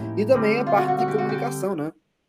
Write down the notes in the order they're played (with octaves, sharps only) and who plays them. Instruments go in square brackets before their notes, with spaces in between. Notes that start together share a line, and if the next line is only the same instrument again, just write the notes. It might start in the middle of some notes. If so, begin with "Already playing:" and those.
Already playing: [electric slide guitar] A2 F3 A#3 D#4 [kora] C#4 E4 G4
[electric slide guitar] D3 G3 C4
[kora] F4
F#4
F#4
F#4
G4
F#4
G4